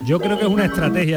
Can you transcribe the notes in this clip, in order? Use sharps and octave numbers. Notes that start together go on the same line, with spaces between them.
C4
F#4 A#4 D5 G#5 G7
G3 F#7
F#3 C#4 G#4 E6 G6 B6
F3 C#6 G6
F#3 G#3 E4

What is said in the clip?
Yo creo que es una estrategia,